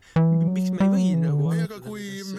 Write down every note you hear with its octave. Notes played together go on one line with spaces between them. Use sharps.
E3
F#3
G3
F#3
E3
D3
E3